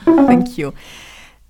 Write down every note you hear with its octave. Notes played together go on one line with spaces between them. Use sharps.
E4
C#4
B3